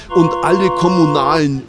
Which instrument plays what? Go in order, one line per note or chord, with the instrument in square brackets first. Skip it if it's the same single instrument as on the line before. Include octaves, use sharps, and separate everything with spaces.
[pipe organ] F4 B4 F5 A#5 C6 C#6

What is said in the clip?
Und alle kommunalen